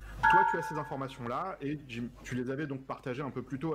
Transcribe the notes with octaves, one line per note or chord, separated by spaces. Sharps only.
A5 A#5 F6 F#6 G#6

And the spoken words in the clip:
Toi, tu as ces informations-là et tu les avais donc partagées un peu plus tôt